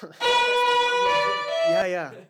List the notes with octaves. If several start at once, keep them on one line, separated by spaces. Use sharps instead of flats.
B4
B4
D5
E5